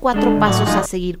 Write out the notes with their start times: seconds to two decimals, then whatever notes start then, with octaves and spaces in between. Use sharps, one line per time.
0.14 G#3 D4 A4
0.34 D2 G#2
0.47 A2 F#3 D5
0.66 F3 G#3 D#4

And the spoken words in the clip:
cuatro pasos a seguir.